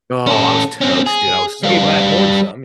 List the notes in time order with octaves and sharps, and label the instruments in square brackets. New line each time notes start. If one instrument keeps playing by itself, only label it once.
[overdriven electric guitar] C#4 A4
C4 C#4
G#4
G3 F5